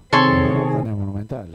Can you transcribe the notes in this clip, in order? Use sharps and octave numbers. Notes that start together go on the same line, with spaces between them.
C3 D#3 C4 G#4 A4 C#5 C6